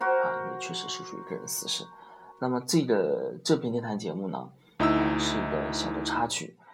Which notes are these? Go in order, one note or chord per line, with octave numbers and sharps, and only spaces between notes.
F#4 A#4 C5
D2 D#4 E4 A#5 E6